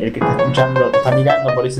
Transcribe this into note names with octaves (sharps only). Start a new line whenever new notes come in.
A#1 A2 E3 G#4
C#5
C5
C5
C#5
D5
E5
D#5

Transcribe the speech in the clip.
el que está escuchando te está mirando por eso,